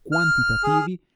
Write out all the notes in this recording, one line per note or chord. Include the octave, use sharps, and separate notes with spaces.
F6
G#4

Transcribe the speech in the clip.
quantitativi